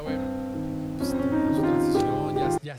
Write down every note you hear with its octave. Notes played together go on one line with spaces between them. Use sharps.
G2 C4
D#3
F2 C#4
C4
C#4
D#4
D#3
G4
F4
G#2 G4
G4
D#3 F4